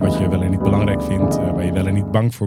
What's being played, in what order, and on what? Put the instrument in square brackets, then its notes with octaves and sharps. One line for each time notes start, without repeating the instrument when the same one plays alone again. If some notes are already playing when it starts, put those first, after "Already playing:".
[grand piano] D2 C#3 E3 G3 B3 D#5
D2 C#3 E3 G3 B3
D5
D2 C#3 E3 G3 B3 D5
D#5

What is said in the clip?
wat je wel en niet belangrijk vindt, uh, waar je wel en niet bang voor